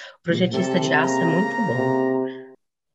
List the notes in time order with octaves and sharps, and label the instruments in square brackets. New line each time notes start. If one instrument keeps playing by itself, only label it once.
[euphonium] C3 [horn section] G3 G#3 A4
[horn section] C#3 A#3 A#5
[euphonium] C3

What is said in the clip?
O projetista uhum. de aço é muito bom.